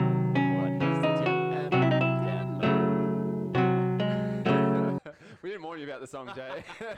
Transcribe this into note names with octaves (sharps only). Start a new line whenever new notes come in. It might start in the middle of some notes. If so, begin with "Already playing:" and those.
Already playing: C3 D#3 F#3
C#4
C#3 E3 C#4
D#4
F#4
C3 F#3 F#4
E4
D#4
E4
C#3 F#3 A3
C3 F#3 F#4
G#3
C#3 F#3 A3